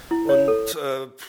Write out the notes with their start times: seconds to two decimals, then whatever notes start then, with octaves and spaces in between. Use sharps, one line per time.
0.11 E4
0.29 C#5
0.48 A4